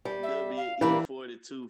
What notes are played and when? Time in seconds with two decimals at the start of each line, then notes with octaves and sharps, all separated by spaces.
0.05 G3
0.23 E5
0.57 F5
0.81 E3 G3 A#3 D4 B5